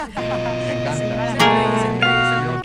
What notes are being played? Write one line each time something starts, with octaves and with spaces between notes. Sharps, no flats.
B2 F4 D#5
A3 A#3 G#4 A#4
F#4 F5